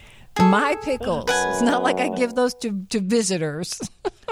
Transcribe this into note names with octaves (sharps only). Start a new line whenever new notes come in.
G#4 A4
F#2 B4 F#5 G#5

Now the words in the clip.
They're my pickles. It's not like I give those to, to visitors.